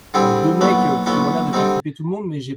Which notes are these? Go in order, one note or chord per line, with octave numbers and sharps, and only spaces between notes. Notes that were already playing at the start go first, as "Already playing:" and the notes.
D3 G3 C4 E4 G#4
B1 A#2 F#3 B3 E4
B1 A#2 F#3 B3 E4
D3 G3 C4 D#4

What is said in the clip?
euh, deux mecs euh, qui ont l'air de faire flipper tout le monde, mais j'ai